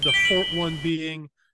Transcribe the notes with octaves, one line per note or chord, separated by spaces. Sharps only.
G7
D7
B6
D7
F#7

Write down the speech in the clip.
The fourth one being